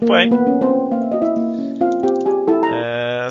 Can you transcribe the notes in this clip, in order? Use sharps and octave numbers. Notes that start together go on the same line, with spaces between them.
A#3 A#4
A#3
B3 B4
C#4
C4 C5
C#4
A#3 F5
E5
F#4 D#5
E4 E5
A#3
C#4
C4 F4 F5
C4 G4 G5
G4 G#4 G#5
E4 A4 A5
A#5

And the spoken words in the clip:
poäng. Eh,